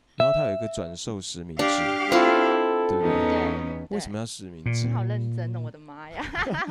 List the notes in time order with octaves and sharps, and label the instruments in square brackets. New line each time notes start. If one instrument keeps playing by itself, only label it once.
[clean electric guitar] E5
[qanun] D4 [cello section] G4 F5
[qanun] C4 F4 [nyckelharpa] E4 [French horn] A4
[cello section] E2 B3 C#4 [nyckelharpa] D#4
[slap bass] A#2